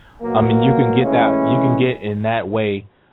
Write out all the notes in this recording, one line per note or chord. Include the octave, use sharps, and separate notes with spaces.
B2 F#3 A#3
A2 E3 G#3 C#4 E4